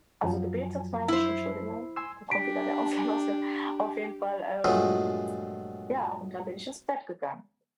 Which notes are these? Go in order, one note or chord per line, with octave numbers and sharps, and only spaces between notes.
F#2 F3 F#3
E4 C5
G#5 C6 E6
D4 G4 B6 D7
G2 A#2 F3 F#3 G#3 A3